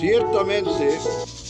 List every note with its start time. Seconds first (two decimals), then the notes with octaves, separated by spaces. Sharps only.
0.19 F#4 A4
0.66 E4 G#4
1.05 B4